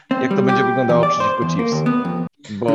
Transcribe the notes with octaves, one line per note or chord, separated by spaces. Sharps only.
C4
G3
G4
E2
D5
C5
E2
A#3
D#2
B3
F2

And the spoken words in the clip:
Jak to będzie wyglądało przeciwko Chiefs? Bo...